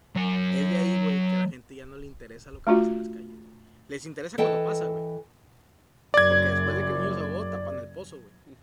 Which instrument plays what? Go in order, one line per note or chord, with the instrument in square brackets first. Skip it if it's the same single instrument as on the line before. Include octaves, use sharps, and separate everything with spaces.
[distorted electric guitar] F#3 G#5
[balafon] A3 D4 F4 F#4
[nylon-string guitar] E3 A4 D#5 G5 A5
[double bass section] F#1 F#2 [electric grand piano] D5 G#6